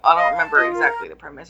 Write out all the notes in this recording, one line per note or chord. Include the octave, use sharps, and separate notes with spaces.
D#5 F5
A5
F4 D#5
A#4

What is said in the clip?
I don't remember exactly the premise.